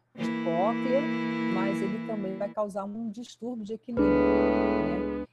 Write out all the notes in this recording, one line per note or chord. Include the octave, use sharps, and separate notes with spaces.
E3 A#3 E4
C#2 A2 G#3 B3 D4 G#4 B4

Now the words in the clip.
de cóclea, mas ele também vai causar um distúrbio de equilíbrio, né?